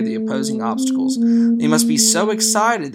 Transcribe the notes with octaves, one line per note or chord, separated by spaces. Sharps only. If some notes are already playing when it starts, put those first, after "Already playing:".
Already playing: A3
C4
A#3
A#3
A3